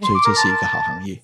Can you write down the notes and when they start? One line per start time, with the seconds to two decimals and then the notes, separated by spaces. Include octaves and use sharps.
0.04 C6
0.15 D6
0.26 A#4
0.37 A5